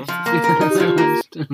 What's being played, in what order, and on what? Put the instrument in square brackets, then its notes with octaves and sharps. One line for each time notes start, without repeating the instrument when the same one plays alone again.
[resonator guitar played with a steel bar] F3
A#3
A#4
D#4
[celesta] G4
[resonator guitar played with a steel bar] F3 [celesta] F4
[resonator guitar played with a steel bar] A#3